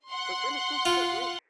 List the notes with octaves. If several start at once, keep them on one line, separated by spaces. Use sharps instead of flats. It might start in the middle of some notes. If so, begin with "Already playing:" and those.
F#5 C6
F4